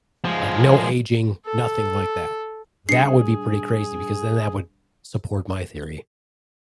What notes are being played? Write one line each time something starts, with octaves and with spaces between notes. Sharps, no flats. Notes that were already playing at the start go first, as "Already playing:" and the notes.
F3 G#3
A4
A#2 G3 D4 G#4 C7 C#7